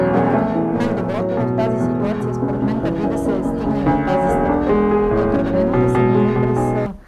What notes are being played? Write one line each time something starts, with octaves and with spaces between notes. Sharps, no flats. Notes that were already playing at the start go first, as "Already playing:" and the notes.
Already playing: A1 E2 B2 F#3
E1
A3
E3
A2
A2
F#3
B2
A3
E2
G#3
B2
C#2
C#2
E3
F#2
F#1
F#1
C#3
D2
F#3
E1
D4
G#3
G#4
A2
C#4
F#3
B2
B2
G#3
B2
B1